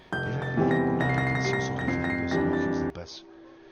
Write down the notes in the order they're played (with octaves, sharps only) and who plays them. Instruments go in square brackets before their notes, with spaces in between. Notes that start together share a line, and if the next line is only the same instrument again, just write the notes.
[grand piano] F1 G6
A6
E2 E3 G3 C4
A#6
C2 A#6
C7
A#6
C7
A#6
C3 G3 C7
A#6
A#6
F2 C7
A#6
C7
E3 G3 D4 A#6
A6